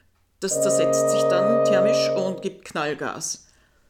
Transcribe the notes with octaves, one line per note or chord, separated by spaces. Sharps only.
C#3 A#3 A#4 C5 D5 D#5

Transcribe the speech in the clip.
das zersetzt sich dann thermisch und gibt Knallgas.